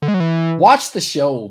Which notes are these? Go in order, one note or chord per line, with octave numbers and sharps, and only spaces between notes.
D3
G#3
F#3
E3